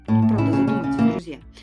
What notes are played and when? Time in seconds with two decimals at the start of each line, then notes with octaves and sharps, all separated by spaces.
0.08 A2
0.22 A2
0.38 C#3 E4
0.53 C#3
0.67 C#3 C#4
0.84 C#3
0.99 E3 A#3